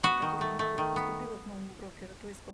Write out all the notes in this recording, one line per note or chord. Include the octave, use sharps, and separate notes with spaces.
B3 F#4
D#3
A3
A3
D#3
B3